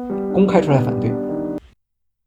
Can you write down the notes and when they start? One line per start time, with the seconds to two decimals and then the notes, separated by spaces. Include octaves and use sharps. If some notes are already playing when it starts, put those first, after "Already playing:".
Already playing: B3
0.10 G3
0.30 D4
0.50 D#3
0.70 B3
0.89 G3
1.09 D4
1.29 D#3